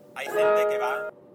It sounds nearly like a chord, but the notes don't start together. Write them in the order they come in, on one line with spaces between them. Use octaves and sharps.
G#5 G#4 D#5 A#4